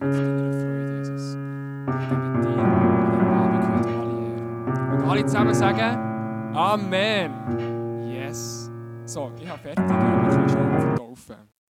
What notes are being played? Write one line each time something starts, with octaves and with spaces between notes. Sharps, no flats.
C#3
C3
C3
A#2
A2
F#2
A2
A#2
F#2
A2
A#2
C3
C#3
C3
A#2
A2
A#2
F#2
A2
A#2
C3
C#3
D#3